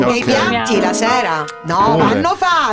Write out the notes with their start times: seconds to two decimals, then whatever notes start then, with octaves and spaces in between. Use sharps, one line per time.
0.21 B2
0.72 G#3 A3 B3 C#4 D#4
1.06 A#4 B4 F5 D#6 F6
1.80 D#2 D#4
1.99 C2 G#2 C4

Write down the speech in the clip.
No. E i Ok. piatti la sera? No, Pure. vanno fatti.